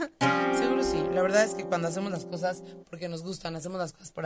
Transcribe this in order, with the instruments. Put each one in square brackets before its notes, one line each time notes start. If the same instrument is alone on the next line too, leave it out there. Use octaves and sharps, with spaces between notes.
[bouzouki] F3 G3 C4 C#4